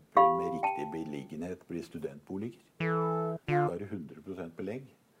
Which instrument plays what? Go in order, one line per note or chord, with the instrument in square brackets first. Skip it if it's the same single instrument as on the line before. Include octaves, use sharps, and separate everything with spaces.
[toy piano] G4 F5 B5
G5 A5
[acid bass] E3 [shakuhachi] A4
[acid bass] D3 [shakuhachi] F4